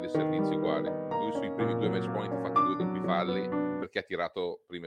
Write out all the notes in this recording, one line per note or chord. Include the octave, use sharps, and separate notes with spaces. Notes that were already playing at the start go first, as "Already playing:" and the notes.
Already playing: B3 D#4
D#3
G3
B3
D#4
A#3 A#5
C#4
A#2
F#3
A#3
C#4
D4 D6
F#3
F#3
B3
D4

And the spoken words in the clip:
di servizi uguali. Lui sui primi due match point ha fatto due doppi falli, perché ha tirato prima